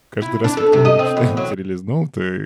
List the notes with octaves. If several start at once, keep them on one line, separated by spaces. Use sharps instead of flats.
E4
D4
A4
C3
D#5
C4
E2
F#3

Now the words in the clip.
Каждый раз, вот когда мы читаем эти релиз то